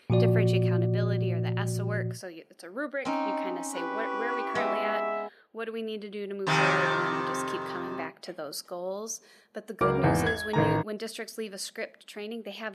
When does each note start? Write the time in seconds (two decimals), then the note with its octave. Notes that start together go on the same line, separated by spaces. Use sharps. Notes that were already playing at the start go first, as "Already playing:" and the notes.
0.10 A#2 F3 F#4 D5
3.05 C4 C#4 D#4
3.73 E4 G4 B4 C#6
4.55 G#3 B3 E5
6.47 F2 C3 D#3
9.81 C#2 F#3 A#4 D6
10.03 G#1 E2
10.27 G#6
10.53 A1 D#3 A#5